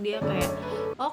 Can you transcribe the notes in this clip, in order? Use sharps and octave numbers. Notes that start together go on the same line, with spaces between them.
C#5
F#2 D3 A3 C#4 D5
C#5
B4
A4